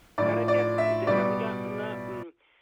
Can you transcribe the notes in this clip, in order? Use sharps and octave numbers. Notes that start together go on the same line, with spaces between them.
A2 F3 D5
D5
E5
B2 G3 D5